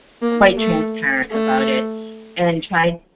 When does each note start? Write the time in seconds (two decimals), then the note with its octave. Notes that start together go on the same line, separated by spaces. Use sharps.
0.22 A#3
0.58 A3
1.32 A3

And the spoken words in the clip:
quite transparent about it and tried